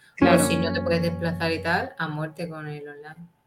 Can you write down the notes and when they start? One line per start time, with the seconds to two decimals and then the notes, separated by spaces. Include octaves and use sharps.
0.22 F#2 F3 A#3 C#4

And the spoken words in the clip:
claro. o si no te puedes desplazar y tal, a muerte con el online.